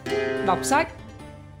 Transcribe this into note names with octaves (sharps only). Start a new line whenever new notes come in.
C3 G#4